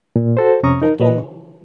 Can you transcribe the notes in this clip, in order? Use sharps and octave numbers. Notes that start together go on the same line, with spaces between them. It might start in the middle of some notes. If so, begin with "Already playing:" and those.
A#2
F#4 A4 C5
F2 C3 C#4 A#5 C#6 D#6
D#4 A#4
A#2 B4 D#5